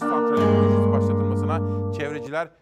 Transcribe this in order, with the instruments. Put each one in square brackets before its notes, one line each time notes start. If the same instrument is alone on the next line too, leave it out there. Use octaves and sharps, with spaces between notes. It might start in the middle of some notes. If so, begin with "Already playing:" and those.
[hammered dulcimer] A#3 D4
[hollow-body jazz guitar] G2 G#3